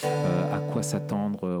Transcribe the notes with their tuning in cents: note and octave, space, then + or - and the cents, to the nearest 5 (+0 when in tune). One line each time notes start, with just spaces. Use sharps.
D3 -5 B3 +15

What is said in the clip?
À quoi s'attendre?